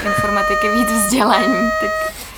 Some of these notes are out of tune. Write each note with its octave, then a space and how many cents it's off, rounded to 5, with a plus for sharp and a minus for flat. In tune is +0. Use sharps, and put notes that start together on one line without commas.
D#5 -20
D#5 +25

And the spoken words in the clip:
informatiky víc vzdělaní. Tak